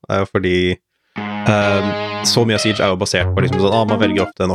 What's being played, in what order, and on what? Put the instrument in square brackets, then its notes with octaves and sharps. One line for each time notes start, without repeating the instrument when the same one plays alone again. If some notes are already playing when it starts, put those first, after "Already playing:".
[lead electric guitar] G#2
[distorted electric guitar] G#3
D#5 E5
[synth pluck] F#2
C3
G#4
A5
A#3
D#4
F5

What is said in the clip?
Er jo fordi ehm, så mye av Siege er jo basert på liksom sånn ah, Man velger ofte en